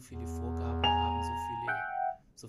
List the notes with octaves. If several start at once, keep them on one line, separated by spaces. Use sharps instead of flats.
E2
G#5 A#5 F7
E5 F#5 G5